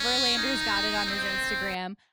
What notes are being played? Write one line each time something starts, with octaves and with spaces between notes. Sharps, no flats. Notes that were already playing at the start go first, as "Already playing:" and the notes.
Already playing: C#4
D#4
C4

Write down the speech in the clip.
Verlander's got it on his Instagram.